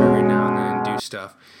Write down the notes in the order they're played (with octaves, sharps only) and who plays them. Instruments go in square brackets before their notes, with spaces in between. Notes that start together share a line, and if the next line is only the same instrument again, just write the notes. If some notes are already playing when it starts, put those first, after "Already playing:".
Already playing: [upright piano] B2 G#3 C#4